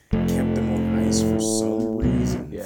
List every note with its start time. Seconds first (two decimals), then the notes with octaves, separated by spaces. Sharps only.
0.13 F1 F2 A3
0.91 A2
2.02 C#2 B2 F#3